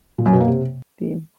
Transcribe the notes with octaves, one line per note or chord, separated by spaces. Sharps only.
A#2
F#2
B2
A#3
C3